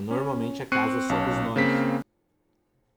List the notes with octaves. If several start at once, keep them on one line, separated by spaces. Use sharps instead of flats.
C#4
C4 C#6 F#6 C7 C#7 D#7
B1 C#4 A5
C#3 A#3 C4 B6